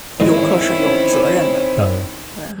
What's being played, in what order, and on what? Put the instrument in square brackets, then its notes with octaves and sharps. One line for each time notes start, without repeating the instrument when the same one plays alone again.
[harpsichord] A#2 E3 G#3 [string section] D#3 C#4 E4 [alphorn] C4